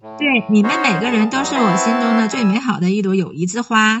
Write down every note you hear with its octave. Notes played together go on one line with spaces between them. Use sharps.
A2
C#4 D#4 F#4 C5 C#5
G2 B3 G#4 A5
E2 F#3 G3 D#4
C4 E4 F#4 B4 A5 C6
G3 G#5 E6